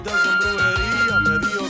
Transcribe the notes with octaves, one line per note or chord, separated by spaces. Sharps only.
F6